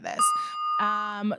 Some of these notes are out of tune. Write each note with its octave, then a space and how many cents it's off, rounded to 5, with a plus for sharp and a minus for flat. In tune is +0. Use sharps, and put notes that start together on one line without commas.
D#6 -30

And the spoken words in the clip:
this. Um,